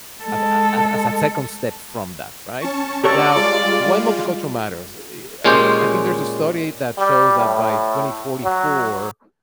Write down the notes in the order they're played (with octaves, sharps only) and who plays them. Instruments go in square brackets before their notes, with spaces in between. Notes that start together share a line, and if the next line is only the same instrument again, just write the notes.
[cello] G#3 A4
[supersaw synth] C#4 A5 C#6
[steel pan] G4 A4 C#5 [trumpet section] D5 [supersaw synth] A#5 C#6
[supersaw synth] G3 G#3 F4
[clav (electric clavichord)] A#2 G#3 C#4 G4 C5
[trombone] G3
A2
F#3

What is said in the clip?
as a, as a second step from that right Correct. now why multicultural matters? I, I, think there's a study that shows that by 2044